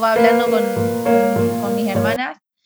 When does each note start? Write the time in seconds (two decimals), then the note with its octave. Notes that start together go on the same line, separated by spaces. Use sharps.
0.16 A#3 B4
0.46 A#3
0.76 A#2
1.05 A#3 C#5
1.36 A#2
1.65 A#3
1.95 A#2 C#5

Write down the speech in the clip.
va hablando con, con, mi- con mis hermanas,